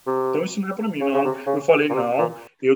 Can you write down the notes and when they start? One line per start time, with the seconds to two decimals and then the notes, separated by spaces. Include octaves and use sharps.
0.07 C3
1.01 C#3
1.14 C#3
1.24 C3
1.47 C#3
1.90 A#2
1.94 C3
2.18 A#2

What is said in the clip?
então isso não é para mim, não. Eu falei, não, eu